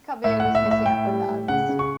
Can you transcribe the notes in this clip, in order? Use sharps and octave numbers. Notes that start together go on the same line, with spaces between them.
A2 E5
F#5
A2
E5
A2
E5
A2 G5
G3
A2
C#3 F#5
C#3
C#6